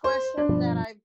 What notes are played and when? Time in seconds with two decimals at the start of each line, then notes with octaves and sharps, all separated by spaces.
0.04 C5
0.37 D4
0.49 G2 B2 F3